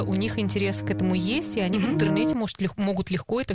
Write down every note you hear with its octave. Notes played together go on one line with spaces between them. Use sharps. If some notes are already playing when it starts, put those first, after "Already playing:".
Already playing: G#2
D#3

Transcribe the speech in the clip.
у них интерес к этому есть, и они в интернете может, лег- могут легко это